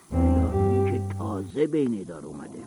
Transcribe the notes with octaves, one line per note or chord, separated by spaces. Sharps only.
E2 C4
G2 G4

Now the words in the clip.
ولا این که تازه بین اداره اومده.